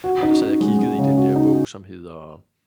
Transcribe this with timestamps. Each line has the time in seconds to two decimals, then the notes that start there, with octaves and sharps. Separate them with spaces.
0.04 F#4
0.23 D#4
0.41 D#4
0.61 G#3
0.79 G#3
0.98 C#3
1.17 F#4
1.36 D#4